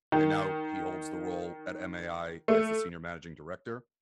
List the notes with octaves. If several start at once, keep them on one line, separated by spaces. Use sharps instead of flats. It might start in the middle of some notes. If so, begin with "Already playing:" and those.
D#3
A3